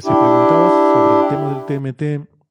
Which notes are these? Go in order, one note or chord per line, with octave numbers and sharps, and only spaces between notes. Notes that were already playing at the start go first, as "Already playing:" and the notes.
D4 E4 G4